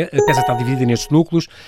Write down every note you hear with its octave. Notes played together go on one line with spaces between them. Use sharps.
G#4
A#5
F#5